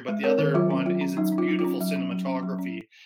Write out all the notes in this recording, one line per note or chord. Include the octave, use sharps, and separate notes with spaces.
G#3
C4 A#4 C#5
D#3
F#3 F4
C#4
F#3 F4
C#4
F#3 D#4
C#4
F4
F#3
F4
C#4
F#3
C#4
F#3
C#4
F#3
C#4